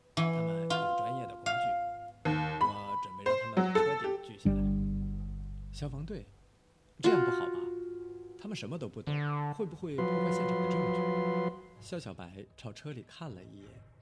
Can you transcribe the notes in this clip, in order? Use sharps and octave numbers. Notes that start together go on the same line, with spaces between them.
E3
F4
F5
D#2
B5
C5
F#3
A4
G4
G1 G3 D4
F4 F#4
D3
F3 F#3 B4 C6